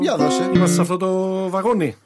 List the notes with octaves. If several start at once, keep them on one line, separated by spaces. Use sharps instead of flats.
C4 F4 F#4
D3 F3